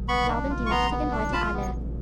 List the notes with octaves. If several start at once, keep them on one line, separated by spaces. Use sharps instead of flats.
B3 B5 C#6
D4
F4
C#6
B3 A#5 C6
B3
D4
F4 A5 B5
B3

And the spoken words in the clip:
glauben die Mächtigen heute alle.